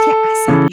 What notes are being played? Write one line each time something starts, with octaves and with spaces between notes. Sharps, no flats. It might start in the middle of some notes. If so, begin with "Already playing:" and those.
Already playing: A4
C#3 E3